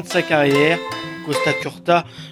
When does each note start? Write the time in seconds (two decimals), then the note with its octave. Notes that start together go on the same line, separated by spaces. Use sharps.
0.10 E4
0.51 A4 C5
0.92 E4
1.33 A4 C5